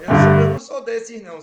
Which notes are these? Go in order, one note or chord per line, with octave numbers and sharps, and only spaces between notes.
G2 D3 A3